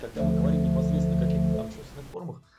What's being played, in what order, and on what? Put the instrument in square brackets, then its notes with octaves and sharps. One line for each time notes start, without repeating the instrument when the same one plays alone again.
[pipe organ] D2 D3 F3 A3